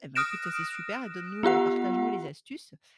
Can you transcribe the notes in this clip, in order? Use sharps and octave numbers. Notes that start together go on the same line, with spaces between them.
D#6 F6 F#6 A#6 D7 E7
B3 F4 G4 F#5